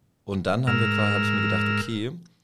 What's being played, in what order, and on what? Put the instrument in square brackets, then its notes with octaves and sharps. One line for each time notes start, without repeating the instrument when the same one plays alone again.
[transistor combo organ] G#2 A#4 E6 F6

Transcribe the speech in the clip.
und dann haben wir habe ich mir gedacht, okay,